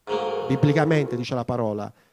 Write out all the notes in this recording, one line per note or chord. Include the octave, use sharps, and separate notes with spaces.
G#2 D#3 F#3 A#3 G#4
A4
A#4
A#4
A4
E4
F4
F#4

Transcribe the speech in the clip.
Biblicamente dice la parola.